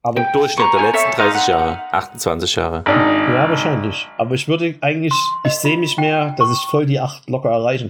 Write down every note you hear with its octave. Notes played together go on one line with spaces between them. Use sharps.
G5
A#5 C6 C#6
C5 C#5 G#5
A4 C#5 E5 C#6
D#4 D#5 F5 C6
F#5
G#1 D4 D#4
C6
D#5
F4
G5
C#6